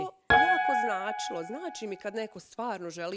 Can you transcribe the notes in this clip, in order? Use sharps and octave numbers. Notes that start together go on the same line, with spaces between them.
F#5 G#5 G#6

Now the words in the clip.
je to jako značilo. Znači mi kad neko stvarno želi